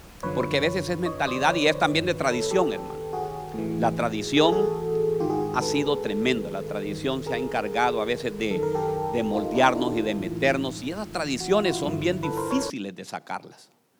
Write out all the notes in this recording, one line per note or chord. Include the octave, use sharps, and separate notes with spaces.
F#2 D3 F3 B4 C#5
C#5 D#5
C5 D5
B4 C#5
G2 D#3
A4 B4
G4 A4
F#4 G#4
A2 E3
G#4
A4
F#4 G#4
G#2 D#3 F4 G4
F#4 G#4
A4 B4
G2 D#3
G#4 A#4
F#2 D#3 A4
A#4
G4 A4
D#4 F4
D4 E4
D#4 F4
A2 E3
F#4
F4
E4 F#4
G2 D3 F3
A4 B4
A#4 C5
B4 C#5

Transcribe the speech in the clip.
porque a veces es mentalidad y es también de tradición, hermano. La tradición ha sido tremenda, la tradición se ha encargado a veces de, de moldearnos y de meternos, y esas tradiciones son bien difíciles de sacarlas.